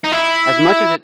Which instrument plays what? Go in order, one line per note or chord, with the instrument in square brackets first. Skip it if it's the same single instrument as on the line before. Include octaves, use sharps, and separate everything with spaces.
[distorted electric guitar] D#4
E4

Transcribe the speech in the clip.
as much as it